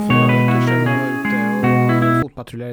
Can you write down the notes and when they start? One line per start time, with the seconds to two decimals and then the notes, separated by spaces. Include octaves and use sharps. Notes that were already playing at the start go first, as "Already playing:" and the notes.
Already playing: G#3
0.10 B2 C#5
0.29 B4
0.48 E4 F#4
0.67 A#4
0.86 C#4 G#4
1.25 G#3 G#4
1.63 B2 F#4
1.89 E4
2.02 E4